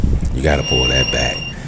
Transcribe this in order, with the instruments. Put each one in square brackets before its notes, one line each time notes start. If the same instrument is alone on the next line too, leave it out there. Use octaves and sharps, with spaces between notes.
[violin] F7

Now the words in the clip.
You got to pull that back